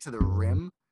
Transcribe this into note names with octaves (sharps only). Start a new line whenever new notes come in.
F#2